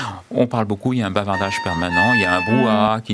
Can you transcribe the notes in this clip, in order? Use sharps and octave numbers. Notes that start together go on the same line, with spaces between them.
A#5
A5
A3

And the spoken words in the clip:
On parle beaucoup, il y a un bavardage permanent, il y a un brouhaha qui